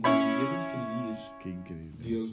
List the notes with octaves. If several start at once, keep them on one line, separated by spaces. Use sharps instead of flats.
C#4 E4 C#5 B5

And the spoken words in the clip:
cuanto empiezo a escribir, Qué increíble. Dios